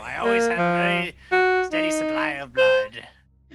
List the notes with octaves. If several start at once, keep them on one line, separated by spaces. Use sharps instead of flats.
A#3
F3
F#4
D#4
C5